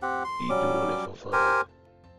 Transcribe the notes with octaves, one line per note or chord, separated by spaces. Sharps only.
C4 G4 F#5
C6
F#3 G3 C#4 D6
G4 A#4 C5 G#5